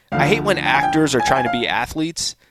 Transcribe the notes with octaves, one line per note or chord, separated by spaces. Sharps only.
D2 D3 F3 F5
G5
G#5
G5
G#5
G5
G#5
F5